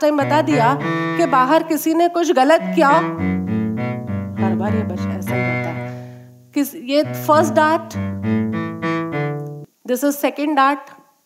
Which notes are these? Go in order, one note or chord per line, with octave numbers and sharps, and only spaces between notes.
B2
D3
E3
F#3
E3
F#2
A2
B2
G2
A2
G2
G2
B2
B2
A2
G2
A2
E3
E3
D3